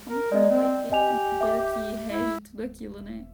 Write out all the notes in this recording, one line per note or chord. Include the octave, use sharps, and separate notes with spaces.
A#4
G#3 D5 D#5
C4
G4 D#5 G#5 F7
E5 D6
E4